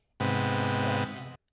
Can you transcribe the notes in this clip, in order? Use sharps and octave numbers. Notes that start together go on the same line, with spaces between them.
G#2 C3 B3